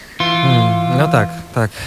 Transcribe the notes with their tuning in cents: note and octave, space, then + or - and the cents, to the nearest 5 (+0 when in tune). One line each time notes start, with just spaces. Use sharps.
E3 +20 F4 +0 C6 +15